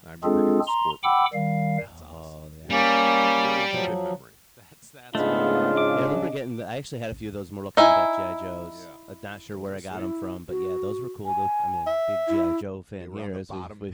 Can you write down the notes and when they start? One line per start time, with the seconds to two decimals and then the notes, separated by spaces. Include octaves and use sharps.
0.24 G#3 C4 D4 F4 G#4 A4
0.67 A#5 C6
1.03 F#5 G5 B5 D6 E6
1.34 D#3 G3 F5
2.70 G3 A#3 C#4
3.71 F3 F#3
5.15 G#2 C#3 A3 B3 C#4 D4 F4 D#5
5.77 D6
7.77 D#4 E4 G#5
9.97 E4
10.49 F#4
11.26 G#5
11.87 E5
12.28 E4